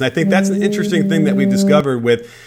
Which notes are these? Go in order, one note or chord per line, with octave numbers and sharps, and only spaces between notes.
G3
G#3
G3